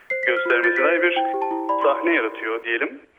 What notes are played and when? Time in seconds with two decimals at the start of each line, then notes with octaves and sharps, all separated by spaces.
0.10 C5 C7
0.23 B6
0.28 C5
0.37 F6
0.46 F4 G6
0.63 F4 A6
0.76 C5 B6
0.99 C5
1.16 E4 G5
1.34 G4
1.42 A5
1.51 E4
1.69 D5 B5
1.81 C6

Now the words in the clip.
göstermesi dair bir sahne yaratıyor diyelim.